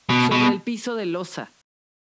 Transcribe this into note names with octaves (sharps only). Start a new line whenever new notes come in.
B2
B2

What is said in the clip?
sobre el piso de losa.